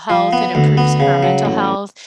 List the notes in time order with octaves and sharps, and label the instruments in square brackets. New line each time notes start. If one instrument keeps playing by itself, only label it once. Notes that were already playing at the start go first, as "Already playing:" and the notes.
[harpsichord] F3
B3
D2
B3
C#3
F#3
A1